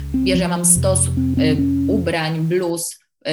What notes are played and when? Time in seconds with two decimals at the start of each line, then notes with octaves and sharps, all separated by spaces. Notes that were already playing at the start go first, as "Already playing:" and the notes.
Already playing: C#2 C#3
0.14 C4
0.35 F3
0.76 F2 C3
1.17 C4
1.37 C4
1.58 C#4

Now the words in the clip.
wiesz, ja mam stos ubrań, bluz,